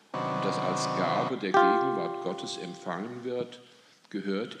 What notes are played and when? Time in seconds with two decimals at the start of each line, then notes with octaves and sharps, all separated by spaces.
0.14 C3 D#3 F#3 B3 C#4 D4
1.54 F4 G4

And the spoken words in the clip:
und das als Gabe der Gegenwart Gottes empfangen wird, gehört